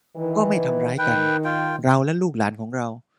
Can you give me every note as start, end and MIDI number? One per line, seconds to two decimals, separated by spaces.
0.16 0.92 51
0.16 0.92 52
0.98 1.82 51
0.98 1.37 71
0.98 1.37 79
1.44 1.76 65
1.44 1.76 79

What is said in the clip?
ก็ไม่ทำร้ายกันเราและลูกหลานของเรา